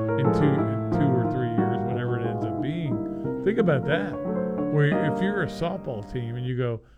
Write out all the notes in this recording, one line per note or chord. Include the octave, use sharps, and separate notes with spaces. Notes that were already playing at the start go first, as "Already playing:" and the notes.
Already playing: A2 C#5
A#4
F3 G#3 A4
G4
A2 E4
F3 A#3
D#3 F4
G3 A#3 F#4
B2
F#4
G#3 F4
E4
D3 E4
D#4
G3 A#3 E4
C3 A#4
F3 A3
A#4
D3 B4
C#5
F#3 A3
C5
D3 C#5
G3 A#3 D#5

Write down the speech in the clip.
in two two or three years, whatever it ends up being, think about that. Where if you're a softball team and you go,